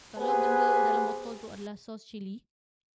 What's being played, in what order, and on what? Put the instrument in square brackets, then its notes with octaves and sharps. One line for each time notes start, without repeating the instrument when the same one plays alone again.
[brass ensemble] B3 G4 G#4 B4 C5 G#5